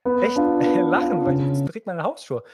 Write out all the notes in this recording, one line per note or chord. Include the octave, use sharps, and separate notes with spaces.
B3
D4 F4
B3
D4 F4
C#3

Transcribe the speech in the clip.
echt lachen, weil ich trägt meine Hausschuhe.